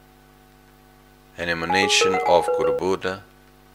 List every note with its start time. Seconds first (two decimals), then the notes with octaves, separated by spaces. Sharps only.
1.70 G#5
1.83 G#4
2.01 A#4
2.14 F#5
2.26 G#5
2.48 B4
2.64 B4